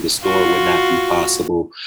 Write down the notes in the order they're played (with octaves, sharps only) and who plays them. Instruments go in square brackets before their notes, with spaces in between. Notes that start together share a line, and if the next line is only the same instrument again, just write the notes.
[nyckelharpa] F4 F#4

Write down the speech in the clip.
The store would not be possible.